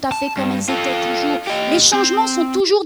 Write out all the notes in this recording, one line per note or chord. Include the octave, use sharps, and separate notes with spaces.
A5
G2
F4 A4
G4 D#5
C4